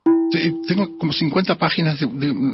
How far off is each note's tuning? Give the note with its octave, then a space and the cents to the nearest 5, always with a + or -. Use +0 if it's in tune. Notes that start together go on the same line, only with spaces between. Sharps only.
E4 +0 G5 +10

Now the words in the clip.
Sí, Tengo como 50 páginas de, de-